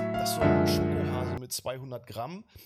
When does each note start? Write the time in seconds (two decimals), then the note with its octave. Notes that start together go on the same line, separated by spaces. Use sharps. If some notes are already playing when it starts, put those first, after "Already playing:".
Already playing: A2 F#3 E5
0.14 F5
0.41 F#2 D3 F3 G#3 E5